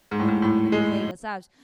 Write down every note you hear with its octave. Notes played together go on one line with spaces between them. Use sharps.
G#2
A2
G#2
A2
G#3